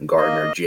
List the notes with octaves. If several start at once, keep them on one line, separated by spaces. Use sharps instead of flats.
A#3 D#5